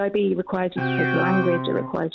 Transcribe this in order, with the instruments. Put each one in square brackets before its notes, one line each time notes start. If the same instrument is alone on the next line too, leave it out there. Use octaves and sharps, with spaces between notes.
[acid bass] C3 [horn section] F#4 G5